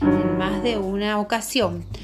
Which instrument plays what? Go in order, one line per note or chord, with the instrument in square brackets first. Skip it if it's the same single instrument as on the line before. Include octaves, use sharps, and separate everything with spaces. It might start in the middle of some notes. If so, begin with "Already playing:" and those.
[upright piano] G2 D#3 F#3